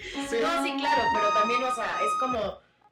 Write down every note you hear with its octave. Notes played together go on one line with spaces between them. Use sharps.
C#4
A#5
D#6
D#6